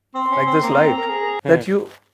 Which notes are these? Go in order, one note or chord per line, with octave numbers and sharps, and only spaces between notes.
C4 C6
C#4
C4
A#3 A#5
C4
C4
A#4
G#4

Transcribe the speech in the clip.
like this light, that you,